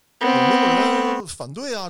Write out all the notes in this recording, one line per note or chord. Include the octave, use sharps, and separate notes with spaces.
B3 C4